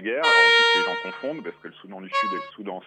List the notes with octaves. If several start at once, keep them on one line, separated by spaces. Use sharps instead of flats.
A#4
C#5